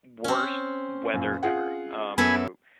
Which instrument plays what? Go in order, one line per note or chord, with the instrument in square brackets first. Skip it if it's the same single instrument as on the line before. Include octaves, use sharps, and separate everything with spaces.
[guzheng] C4 C#4
[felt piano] F#2 A#2
F4 G#4 F#5
[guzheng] F#2 E4 A4 [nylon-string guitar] B3 [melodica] G#5 B5